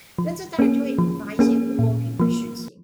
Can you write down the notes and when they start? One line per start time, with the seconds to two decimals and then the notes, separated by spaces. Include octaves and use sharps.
0.18 F3
0.59 A#3 C#4 G#4
0.99 F3
1.39 A#3 C#4 G#4
1.79 A#2
2.20 F3 A#3